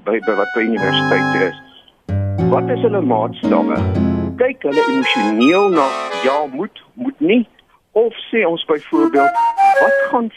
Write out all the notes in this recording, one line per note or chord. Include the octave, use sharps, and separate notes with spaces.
F#5
G2 D3 C4 G#5
G2
A#2 F3 C#4 F#4 F#5
G#3 A#3 C#4 D#4 G#4 A#4
F#2 A2 A#4 B4
F2 C3 G#3 E4 F4
A#4
A4 B4 C5 G#5
D#6
A3 C4 F#4 D5 E5 D#6
G#4 B4 D5
E4
F5
A#5
G5
C#5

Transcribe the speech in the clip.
by, by wat by universiteite is. Wat is hulle maatstawwe? Kyk hulle emosioneel na ja, moet, moet nie of sê ons byvoorbeeld wat gaan